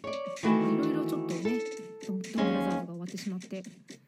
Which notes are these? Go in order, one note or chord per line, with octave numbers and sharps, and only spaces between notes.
C#5 D5
D#3 E3 A3 F#4
A4
D#2 G#3 C#4 C5